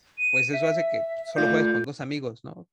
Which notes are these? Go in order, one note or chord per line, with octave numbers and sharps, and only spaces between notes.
D#7
E5 B6
A3 F4 D5 G6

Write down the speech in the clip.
pues eso hace que solo juegues con dos amigos, ¿no?